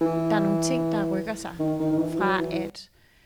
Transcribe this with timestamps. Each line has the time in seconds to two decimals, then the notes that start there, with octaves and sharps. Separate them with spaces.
0.01 E3
1.59 D#3
1.80 D#3
1.92 D#3
1.98 E3
2.19 F#3
2.39 E3